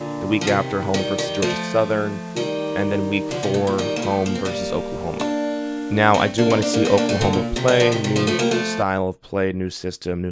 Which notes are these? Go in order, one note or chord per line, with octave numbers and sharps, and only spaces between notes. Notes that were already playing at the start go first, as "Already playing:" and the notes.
Already playing: A#2 D3
F3
C3 D#3
D#3 G3
D#3 G3
F3 A3
D#3 G3
D3 F3
C3 D#3
A2
A#2
D#3 G3
A#3
F3 A3
A#3
C4
G3 A#3
A#3 D4
A3 C4
A#3 D4
C4 D#4
A#3 D4
G3 A#3
A3 C4
A#3 D4
A3 C4
A#2 D3
A#2
C3 D#3
D#3 G3
D3 F3
C3 D#3
C3 D#3
F3 A3
F3 A3
G3 A#3
F3 A3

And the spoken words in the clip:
The week after, home versus Georgia Southern. And then week four, home versus Oklahoma. Now, I do want to see Oklahoma play, new style of play, new system, new